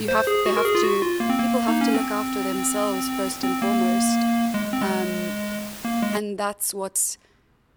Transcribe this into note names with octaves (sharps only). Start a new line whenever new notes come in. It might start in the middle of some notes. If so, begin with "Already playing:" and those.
C5
G#4
F#4
A#4
G#4
F4
F#4
F4
A#3
C4
A#3
D#4
C#4
C4
C4
A#3
G#3
C4
G#3
A#3
G#3